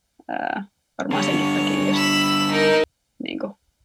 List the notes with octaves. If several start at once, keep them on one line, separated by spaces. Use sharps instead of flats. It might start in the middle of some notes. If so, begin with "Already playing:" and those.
D3 G3 C#5
B5 E6
D#4 A#4